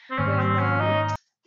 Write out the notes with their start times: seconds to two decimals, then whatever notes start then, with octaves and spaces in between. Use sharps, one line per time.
0.11 C4
0.18 G#2 D#3 A#3 C#4
0.39 C4
0.59 C#4
0.80 D#4